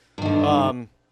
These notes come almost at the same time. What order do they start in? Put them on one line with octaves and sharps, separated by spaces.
G2 D#3 D3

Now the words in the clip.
um,